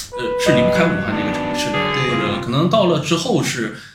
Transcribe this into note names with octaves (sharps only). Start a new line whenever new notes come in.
B4
G2 D#5
F#3
D#3 B3 D4
D3 G#4
G2 C3 F4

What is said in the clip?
呃，是离不开武汉这个城市的，或者可能到了之后是，